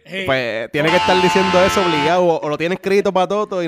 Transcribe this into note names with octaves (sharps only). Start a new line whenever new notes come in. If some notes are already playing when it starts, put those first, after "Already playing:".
F4 A4